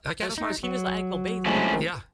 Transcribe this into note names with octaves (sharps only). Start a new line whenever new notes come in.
D#4
F#3
F3 G#3 A3 C4 C#4 E4